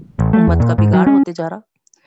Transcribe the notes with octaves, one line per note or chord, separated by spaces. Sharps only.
A1
A3
E2
A#2
G#2
F#3
C#4